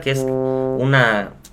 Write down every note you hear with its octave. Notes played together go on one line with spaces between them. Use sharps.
C3